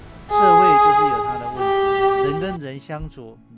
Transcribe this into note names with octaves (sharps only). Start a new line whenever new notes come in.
G#4
G4